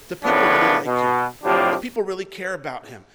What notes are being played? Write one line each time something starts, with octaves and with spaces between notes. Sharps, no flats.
F#2 A2 C#3 F3 B3 D4
B2
A2 C3 F3 F#3 D4 G4